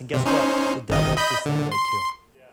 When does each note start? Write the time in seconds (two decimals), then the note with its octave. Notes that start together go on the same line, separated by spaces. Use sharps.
0.14 C3
0.26 C#4 D#4 C5
0.90 G#1 D#3 D#5
1.17 D#5 B5 G6
1.46 D3
1.72 C6